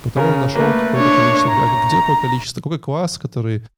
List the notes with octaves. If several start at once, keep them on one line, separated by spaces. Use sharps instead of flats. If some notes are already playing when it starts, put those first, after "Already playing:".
C#3 A#4
A3 A#3 B4
D4 C#5
A#5